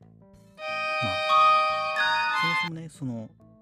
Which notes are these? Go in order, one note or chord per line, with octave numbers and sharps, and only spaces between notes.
D#5 G5
C#6 D#6
A#5 D#6 F#6 G#6 A6
A5 C6